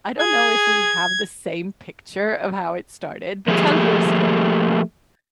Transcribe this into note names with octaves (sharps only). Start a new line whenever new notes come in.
G#4 G#6
F3 A3 A#3 G4 G#4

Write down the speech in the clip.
I don't know if we have the same picture of how it started, but tell your story.